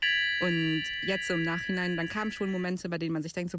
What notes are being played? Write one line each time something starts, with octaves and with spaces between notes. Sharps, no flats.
G#6 A6 B6 D7 F7 F#7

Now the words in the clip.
Und jetzt so im Nachhinein, dann kamen schon Momente, bei denen man sich denkt, so,